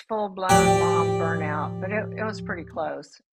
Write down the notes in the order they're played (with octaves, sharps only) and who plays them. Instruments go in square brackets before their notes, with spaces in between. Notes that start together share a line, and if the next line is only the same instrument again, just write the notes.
[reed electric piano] D#2 A2 F3 [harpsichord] G4 D5